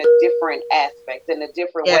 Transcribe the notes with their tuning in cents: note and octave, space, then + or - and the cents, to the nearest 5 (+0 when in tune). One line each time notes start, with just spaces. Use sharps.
A#4 +40